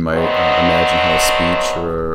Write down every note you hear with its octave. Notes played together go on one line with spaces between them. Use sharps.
F#3 A3 B3 C4 D#5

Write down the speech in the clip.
might uh, imagine how a speech or,